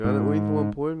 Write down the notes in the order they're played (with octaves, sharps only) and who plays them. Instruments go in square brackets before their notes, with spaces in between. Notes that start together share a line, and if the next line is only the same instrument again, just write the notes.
[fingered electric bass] G#2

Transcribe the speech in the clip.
werden irgendwo in Polen,